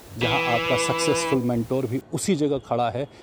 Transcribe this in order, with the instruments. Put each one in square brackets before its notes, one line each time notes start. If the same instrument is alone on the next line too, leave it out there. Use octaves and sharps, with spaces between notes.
[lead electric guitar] E3 [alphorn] B4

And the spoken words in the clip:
जहाँ आपका सक्सेसफुल मेंटोर भी उसी जगह खड़ा है